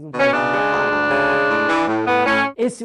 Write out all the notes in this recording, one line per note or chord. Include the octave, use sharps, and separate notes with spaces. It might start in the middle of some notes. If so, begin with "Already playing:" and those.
B2 C#4
C#3 D4
G#3
D2
D2
C#3
G#3
A2
E3
A2
A2 B3
A2 C#4